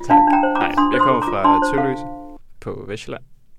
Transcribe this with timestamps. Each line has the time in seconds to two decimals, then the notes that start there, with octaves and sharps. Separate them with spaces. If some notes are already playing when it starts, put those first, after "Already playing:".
Already playing: F4
0.10 D4 F5 A5
0.27 D4
0.33 G5 A#5
0.43 C5
0.55 A#5 D6
0.61 F4
0.77 D4 C6 D#6
0.94 C5
0.99 C6 D#6
1.10 A4
1.22 A#5 D6
1.28 F4
1.44 D4 A5 C6
1.62 C5
1.78 A4 F5